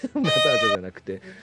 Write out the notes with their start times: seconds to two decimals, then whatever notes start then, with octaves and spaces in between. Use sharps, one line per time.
0.25 D#5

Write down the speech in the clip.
ナターチャじゃなくて、